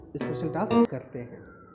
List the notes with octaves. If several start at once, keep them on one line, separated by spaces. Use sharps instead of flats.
B2
C2 A#3